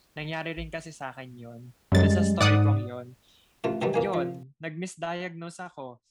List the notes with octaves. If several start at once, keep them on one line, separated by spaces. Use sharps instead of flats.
F#2 G3 G#3 A6
G#2 D5 F#5 D#6
A1 A3 F4
A2 D#3 E3 F#3 G3 A3
E2 A#3 G#5
F3